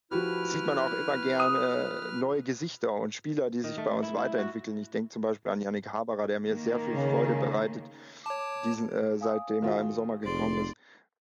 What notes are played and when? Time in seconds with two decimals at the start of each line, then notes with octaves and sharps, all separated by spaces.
0.11 F3 E4 F#4 G4 B4 F6
1.40 D#6
3.64 D#3
3.78 A3
4.02 E4
4.17 E4
4.38 F#4
6.47 D#3 A#3
6.94 C#3
8.26 C#5 A5 D6
9.21 F5 G#5 D#6
9.62 D#3 F4 F#4
10.24 F1 G#4 C5 D5 C6